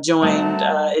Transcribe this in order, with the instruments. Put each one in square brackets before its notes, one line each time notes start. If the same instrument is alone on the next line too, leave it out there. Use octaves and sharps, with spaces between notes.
[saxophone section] D3 F#3 C4 [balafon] G3 [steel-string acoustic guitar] A3 A#4 [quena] A5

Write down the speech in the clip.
joined, uh,